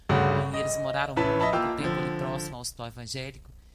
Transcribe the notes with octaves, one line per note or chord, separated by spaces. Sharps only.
D2 G2 C#3 A3 F#4
D#5
A1 C#4 E4 B4 A5
D#5 E5 A5 B5
A#3 F4 G5 E6
D3 F3